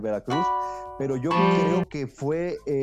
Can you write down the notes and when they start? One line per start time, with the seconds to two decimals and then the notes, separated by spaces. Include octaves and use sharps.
0.30 F#4 D5 B5
1.31 F3 G3 A5 B5 C#6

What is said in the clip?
Veracruz, pero yo creo que fue